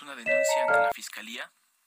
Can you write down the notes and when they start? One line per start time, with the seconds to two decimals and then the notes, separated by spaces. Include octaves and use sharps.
0.26 C#5 D#5 B6 E7
0.48 A5 A#5 C#7
0.68 A4 D5 F5 F6 C7